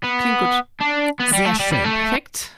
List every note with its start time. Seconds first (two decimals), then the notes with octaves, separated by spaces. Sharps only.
0.04 B3
0.81 D4
1.20 B3
1.33 G3
1.45 A3
1.60 G3
1.72 G3
1.84 A3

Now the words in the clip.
Klingt gut. Sehr schön. Perfekt.